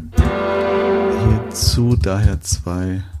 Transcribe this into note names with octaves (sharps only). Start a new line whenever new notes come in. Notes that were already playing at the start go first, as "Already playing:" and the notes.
G3 A3 B3 F4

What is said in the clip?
Hierzu daher zwei